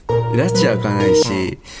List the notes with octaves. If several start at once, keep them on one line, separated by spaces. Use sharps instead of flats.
A#2 A#4 A#5
F#3 B4 B5
D#4 A#4 A#5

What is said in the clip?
拉致開かないし、